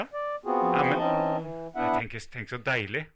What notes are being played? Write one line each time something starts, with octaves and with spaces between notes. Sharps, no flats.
D5
B3 C4 F4 F#4 G#4
C4 C#4 D#4 D#5 A5
E3
B3 D4 E4 E5 F#5